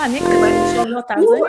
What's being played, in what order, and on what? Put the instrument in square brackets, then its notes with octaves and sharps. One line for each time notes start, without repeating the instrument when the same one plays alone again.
[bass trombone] F1 [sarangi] F4